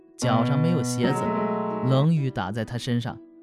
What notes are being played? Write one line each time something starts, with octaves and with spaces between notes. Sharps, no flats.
B2
F#3
G#3
A3
G#3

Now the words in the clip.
脚上没有鞋子，冷雨打在他身上，